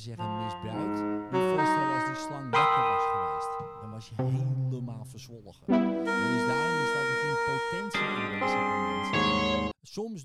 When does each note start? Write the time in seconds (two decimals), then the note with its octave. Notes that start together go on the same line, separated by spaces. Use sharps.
0.18 F3
0.71 G#2
1.33 F#3
1.58 D#4
2.53 A#4 G5 B5 C6 D#6 E6
4.19 C3
5.68 G3 B3 E4
6.06 A#4
7.94 B2 G3 G#3 C#4 D4 D#6
8.41 C4 G#4 C6
9.14 D#2 G#2 C#5